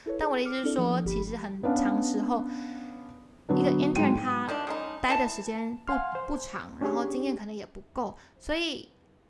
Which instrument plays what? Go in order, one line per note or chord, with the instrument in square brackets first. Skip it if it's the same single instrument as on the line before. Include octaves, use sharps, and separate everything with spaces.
[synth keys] E4 A4 B4 C#5
G#4
D6 F6 C#7 D7
C4 D4 E4 A4 D5
F3 A#3
G1 G4 B5
[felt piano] B3 C#4 D4 F5
D3 F#3 B3 D4
G#2 F#3 G#3 G5 D#7
[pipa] D#3 F3 D4
C#3 G#3 D#4
E3 D#4 A5
[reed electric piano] F5 F#5 G#5 C6 F6
C5
C#4 D4 G4 G#4 C#5